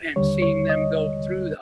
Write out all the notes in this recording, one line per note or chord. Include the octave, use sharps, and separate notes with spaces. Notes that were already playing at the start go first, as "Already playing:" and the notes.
D#2 D3 G3 C#5
C#5
D#5